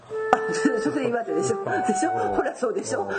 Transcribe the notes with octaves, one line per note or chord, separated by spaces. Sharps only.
A4
G4
F#5